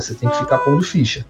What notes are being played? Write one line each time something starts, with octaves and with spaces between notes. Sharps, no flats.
D4
B4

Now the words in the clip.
Você tem que ficar pondo ficha.